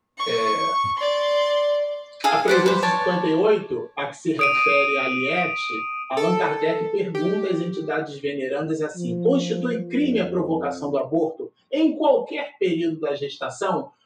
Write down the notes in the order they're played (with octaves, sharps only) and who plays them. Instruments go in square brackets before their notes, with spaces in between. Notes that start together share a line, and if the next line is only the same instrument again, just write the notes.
[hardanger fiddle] C#6
D5 C6
[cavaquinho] G#4 A4 F5 G#5
C5 D5 F#5
B4 C5
C#5 D5 A5
[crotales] D#6 D7 D#7
[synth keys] A4
G4
[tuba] F3
F2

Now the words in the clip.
É, a 358, a que se refere a Aliette, Allan Kardec pergunta às entidades venerandas assim: constitui crime a provocação do aborto em qualquer período da gestação?